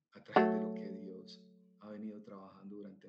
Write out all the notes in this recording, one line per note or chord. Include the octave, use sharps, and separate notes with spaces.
F#3 A3